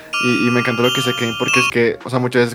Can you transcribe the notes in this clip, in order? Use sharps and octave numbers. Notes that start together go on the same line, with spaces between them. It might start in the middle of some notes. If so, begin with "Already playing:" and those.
D6 F6 D#7 F7
F7 G7
E7
C#6 D#7 F7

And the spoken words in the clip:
Y, y me encantó lo que dice Kevin, porque es que, o sea, muchas veces